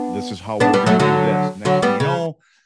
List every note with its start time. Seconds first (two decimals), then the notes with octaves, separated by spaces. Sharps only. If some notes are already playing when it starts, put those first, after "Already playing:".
Already playing: B3 D4
0.60 B3 D4
0.73 G3 B3
0.86 F#3 A3
0.99 D3 F#3
1.65 D3 F#3
1.82 G3 B3
2.00 C#3